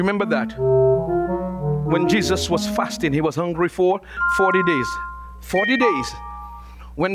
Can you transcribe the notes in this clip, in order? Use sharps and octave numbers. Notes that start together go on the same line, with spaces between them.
A3
C3
E3
F4
F#3
D3
D#4
F4
E2
G#3
A#3
C6 F6
A#6 D7 G7
G#5 A#5 D6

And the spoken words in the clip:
remember that? When Jesus was fasting, he was hungry for 40 days. 40 days. When